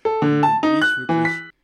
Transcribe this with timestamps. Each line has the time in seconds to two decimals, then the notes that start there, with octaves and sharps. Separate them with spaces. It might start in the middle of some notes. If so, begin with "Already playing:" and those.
0.05 A4
0.22 D3
0.43 A5
0.63 D#4
0.82 F#6
1.09 E3
1.25 B6